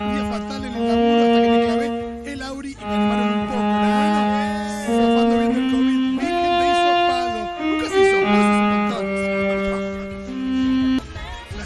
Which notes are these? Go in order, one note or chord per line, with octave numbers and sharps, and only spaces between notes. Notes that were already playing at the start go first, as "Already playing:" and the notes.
Already playing: G#3
A#3
G#3
G#3
A#3
C4
F4
D#4
G4
G#3
G3
C4